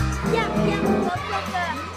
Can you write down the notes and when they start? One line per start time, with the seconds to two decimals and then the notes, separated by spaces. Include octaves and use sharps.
0.22 E3 G3 A#3
0.54 E3 G#3
0.81 F3 G#3 A3 C4 F#4 G4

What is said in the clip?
Viens, viens, au coiffeur.